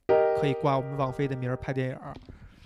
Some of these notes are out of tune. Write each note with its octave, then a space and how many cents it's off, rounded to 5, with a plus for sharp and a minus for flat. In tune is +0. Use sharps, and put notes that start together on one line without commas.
G4 +0 A#4 +0 D#5 +0